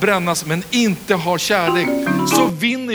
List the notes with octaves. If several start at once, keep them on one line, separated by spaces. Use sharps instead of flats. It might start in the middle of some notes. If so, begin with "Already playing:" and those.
F4 F#4 G5 C6
B3 C#4 G4 D5
D3 F#3 C4 D4 E4
F#4 B5
D4 E4 G#4 D5 G#5 C6